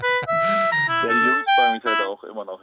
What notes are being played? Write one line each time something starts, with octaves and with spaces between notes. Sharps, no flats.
B4
E5
A#5
E4
A4
G5
E4